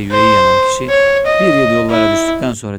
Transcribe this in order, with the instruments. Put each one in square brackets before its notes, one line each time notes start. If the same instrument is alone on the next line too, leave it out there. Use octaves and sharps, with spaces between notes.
[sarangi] C5
C#5
D#5
E4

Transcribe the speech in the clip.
yüreği yanan kişi bir yıl yollara düştükten sonra